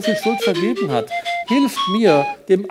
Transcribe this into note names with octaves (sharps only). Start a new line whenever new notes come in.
D#5
G5
A#4
F4
G4
A4
F5
F5
B5
C#6
G#5